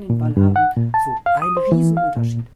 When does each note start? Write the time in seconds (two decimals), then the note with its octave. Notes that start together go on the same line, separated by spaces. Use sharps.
0.10 A#2
0.37 G2
0.56 F#5
0.77 A#2
0.94 A5
1.26 F5
1.42 D#6
1.57 C5
1.72 E3
1.97 F5
2.17 A#2